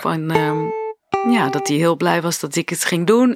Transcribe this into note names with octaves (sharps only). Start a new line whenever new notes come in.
A4
G4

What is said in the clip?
Van, ehm, ja, dat hij heel blij was dat ik het ging doen.